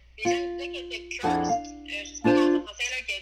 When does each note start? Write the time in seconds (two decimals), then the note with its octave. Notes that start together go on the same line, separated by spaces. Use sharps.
0.25 F4
1.23 F2 D4 E4 G#4 F#5 A5
1.49 F5
2.24 D4 F4 C5 A5